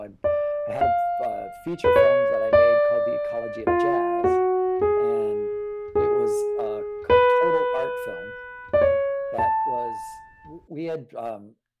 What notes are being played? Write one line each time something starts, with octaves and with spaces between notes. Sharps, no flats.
D5
F5
B4
C#5
D5
F4
F#4
G#4
G#4
B4
D5
C#5
A5